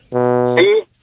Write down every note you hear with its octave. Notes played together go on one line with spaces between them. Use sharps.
B2